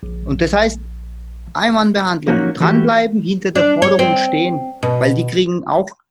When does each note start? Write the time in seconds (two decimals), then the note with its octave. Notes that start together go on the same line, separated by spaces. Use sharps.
0.03 A#1
2.28 F3 F#3 A#3 C#4 D#4 F#4
2.60 E3 A3 F#4 G4
3.55 D4
3.82 C#5
3.99 C4
4.83 B2